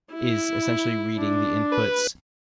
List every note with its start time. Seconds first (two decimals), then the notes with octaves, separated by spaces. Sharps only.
0.13 E4
1.19 D4
1.72 B4